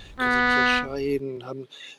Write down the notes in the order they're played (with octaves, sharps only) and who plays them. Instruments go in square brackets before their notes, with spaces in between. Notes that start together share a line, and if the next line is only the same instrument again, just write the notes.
[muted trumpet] B3